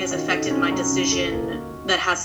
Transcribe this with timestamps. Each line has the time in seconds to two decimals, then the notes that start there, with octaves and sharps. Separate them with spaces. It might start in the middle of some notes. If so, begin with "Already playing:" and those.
Already playing: C#4 F#4
0.11 D#3 F4
0.30 D#4 A4
0.51 C4 C#4
0.71 F#3
0.81 C#4
0.91 C#3
1.11 A4
1.32 A#3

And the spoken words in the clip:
has affected my decision that has